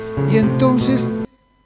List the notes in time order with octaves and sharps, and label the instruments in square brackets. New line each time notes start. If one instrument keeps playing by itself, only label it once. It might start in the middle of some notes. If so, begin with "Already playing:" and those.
Already playing: [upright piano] A2 A3
[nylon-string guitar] C#3 [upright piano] F3
[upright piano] A2 [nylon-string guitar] C3
[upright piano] A2
[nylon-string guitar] B2
[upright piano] A3